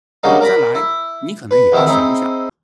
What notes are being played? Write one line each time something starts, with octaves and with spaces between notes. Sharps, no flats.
C#3 F#3 G3 A#3 D4 D#4
A#4 D5 A#5 B5
E4
B4
E2 D#3 C4 E4 A5
C4 D#4 E4 G#4